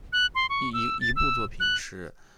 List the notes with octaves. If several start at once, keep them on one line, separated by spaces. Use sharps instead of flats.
F#6
C6
C#6
E6
A6
E6
F#6